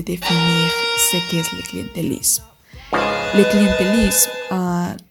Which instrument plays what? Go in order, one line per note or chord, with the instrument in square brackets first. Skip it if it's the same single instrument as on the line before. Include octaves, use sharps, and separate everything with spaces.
[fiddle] A#4 A#5
[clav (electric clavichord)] G#2 C#3 F3 [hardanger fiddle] G#4 A5 [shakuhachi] B4 [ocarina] D#5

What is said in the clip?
définir ce qu'est le clientélisme. Le clientélisme uh,